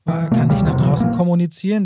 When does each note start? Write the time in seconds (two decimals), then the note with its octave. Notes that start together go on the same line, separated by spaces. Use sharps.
0.08 E3
0.31 G#1 B2 A3 A#3
0.50 C#2 C#3 G3
0.63 D1 E2 C3
0.78 F2 B2 E3 F#3
0.96 A1 A#3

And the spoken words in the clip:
kann nicht nach draußen kommunizieren.